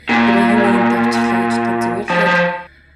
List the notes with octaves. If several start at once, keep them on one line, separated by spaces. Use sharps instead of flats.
A#2
F3
F3